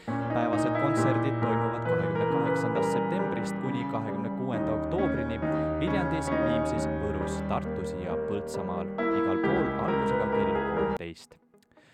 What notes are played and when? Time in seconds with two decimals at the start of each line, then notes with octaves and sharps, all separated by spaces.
0.08 A#2 C#4
0.30 D#4
0.52 A#2 D#4
0.75 E4
0.97 A#2 G4
1.42 A#2 A#4
1.85 E3 B4
2.15 A#4
2.30 C#3
2.46 B4
2.75 G3 A#4
3.19 G3
3.64 C#3
4.08 G3
4.54 D#2 D#4
4.98 D#2 C#4
5.42 D#2 D#4
5.87 C#3 C#4
6.27 C#4
6.32 D#2 D#4
6.76 D#2
7.21 G3
7.65 A#3
8.10 A#3
8.54 G3
8.98 A#3 E4
9.43 C#2 G4
9.88 C#2 A#4
10.09 B4
10.32 C#2 A#4
10.55 G#4
10.77 G3 A#4